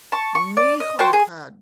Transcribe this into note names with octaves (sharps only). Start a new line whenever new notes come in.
A5 C#6
C#6
D5
D#5
F#4 C5 G5 A5
G#4